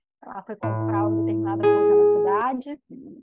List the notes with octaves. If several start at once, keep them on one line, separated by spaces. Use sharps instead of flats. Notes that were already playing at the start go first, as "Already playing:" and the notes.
A2
G#4